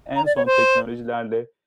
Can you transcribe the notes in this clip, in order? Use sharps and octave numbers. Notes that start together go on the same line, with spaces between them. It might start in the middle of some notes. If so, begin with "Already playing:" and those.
A#5
D5
C#5
C5